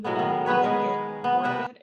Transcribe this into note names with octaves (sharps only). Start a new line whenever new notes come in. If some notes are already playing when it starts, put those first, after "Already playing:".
A2 F#3 G#3 B3
D#3
B3 G#4 B4 C#5
G#3 A#4
B3
C3 B4 E5 F#5